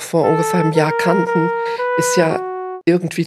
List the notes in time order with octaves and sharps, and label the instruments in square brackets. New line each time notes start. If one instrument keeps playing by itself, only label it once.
[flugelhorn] A4
A#4
A#4
B4
F#4